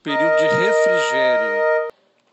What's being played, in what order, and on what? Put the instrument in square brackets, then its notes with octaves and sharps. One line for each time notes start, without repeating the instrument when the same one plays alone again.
[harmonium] A#4 D#5